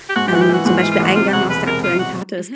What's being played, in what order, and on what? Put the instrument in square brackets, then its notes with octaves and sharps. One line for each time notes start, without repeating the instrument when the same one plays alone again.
[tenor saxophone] G4
[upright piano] G#2 [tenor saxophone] F#4
[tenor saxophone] G4
[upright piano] E3 [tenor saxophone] F#4
[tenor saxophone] G4
[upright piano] E3 [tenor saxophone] F#4
[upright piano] G#2 [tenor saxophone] F#4
[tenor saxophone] F4
[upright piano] E3
[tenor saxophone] F4
[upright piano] A1 [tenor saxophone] F#4
[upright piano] C3 [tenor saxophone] F4
[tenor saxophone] G4
[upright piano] E1 [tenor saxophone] F#4
[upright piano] E1 [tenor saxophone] B4
[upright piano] C3 [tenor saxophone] A#4
[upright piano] E1 [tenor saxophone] F4
[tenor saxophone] F#4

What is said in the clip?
Ähm, zum Beispiel Eingang aus der aktuellen Karte ist mhm.